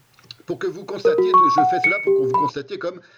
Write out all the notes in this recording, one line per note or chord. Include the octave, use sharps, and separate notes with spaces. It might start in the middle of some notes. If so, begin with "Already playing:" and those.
A#4
F#4
C#6
F#5
C#7
G4
B5